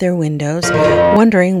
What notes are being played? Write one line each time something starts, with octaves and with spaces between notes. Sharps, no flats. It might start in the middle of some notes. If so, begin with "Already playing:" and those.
F3
D#3
F2 F3